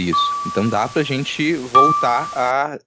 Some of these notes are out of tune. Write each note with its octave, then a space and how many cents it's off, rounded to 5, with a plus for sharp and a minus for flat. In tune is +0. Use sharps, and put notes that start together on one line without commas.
D6 -30
D6 -5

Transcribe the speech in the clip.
isso. Então dá pra gente voltar a,